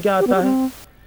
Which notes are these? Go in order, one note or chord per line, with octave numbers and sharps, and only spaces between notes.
G4
B3
G4
C4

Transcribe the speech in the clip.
क्या आता है?